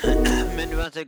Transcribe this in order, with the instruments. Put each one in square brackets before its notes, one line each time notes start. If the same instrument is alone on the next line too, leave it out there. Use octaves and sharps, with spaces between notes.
[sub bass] F1 [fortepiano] B3 D#4 F#4